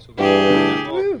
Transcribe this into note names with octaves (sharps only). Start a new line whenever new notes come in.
G2 E3 G4 G#4 G5
A2 D3